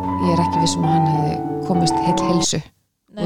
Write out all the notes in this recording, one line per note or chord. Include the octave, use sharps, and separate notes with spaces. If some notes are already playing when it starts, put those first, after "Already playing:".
Already playing: F#2 A5
B5
F#2 B5
A5
F#2 A5
E3 G5
D3 F#5
D3
E2 F#5
A5
F#3 A5
C6